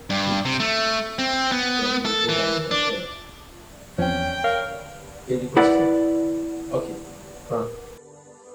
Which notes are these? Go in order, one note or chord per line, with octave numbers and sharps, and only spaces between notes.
G2
C3
A3
C4
B3
A4
E3
D4
E2 F3 C4 C#4 G5
A#4 C#5 F5
E4 B4 D5 F#5